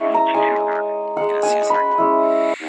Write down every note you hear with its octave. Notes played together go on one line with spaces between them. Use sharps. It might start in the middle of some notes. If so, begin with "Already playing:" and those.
Already playing: G#3 C#4 E4 C#5
A#5
G#3 D#4 G#5
G#3 D#4 F#5
G#5
B5
G#3 C#4 E4